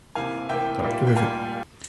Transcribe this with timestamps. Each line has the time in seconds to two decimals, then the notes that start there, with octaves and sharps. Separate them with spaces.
0.15 C3 E3 A#3 F5 G#5
0.49 C3 E3 A#3 E5 G5
0.82 A#2 G3 A#3
1.07 G5
1.16 A#2 G3 A#3 F5 G#5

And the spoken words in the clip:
Tout à fait.